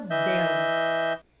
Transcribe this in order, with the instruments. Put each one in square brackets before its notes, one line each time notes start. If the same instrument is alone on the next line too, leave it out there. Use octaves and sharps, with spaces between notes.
[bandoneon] E3 D#5 E5 G6